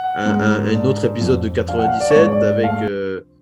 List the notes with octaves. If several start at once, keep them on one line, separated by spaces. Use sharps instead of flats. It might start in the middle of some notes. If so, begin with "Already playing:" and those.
Already playing: F#5
G#2
D4
F2
D4 F5
F#5
F5
D5
C#5
G#2
D5
D5
A3 F5